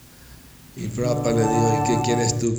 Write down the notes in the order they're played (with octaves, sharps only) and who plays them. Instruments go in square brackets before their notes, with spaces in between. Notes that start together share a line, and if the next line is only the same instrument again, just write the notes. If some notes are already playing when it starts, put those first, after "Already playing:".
[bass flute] D3
[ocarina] F#5 [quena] A5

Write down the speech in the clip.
Y Prabhupada le dijo, ¿y qué quieres tú?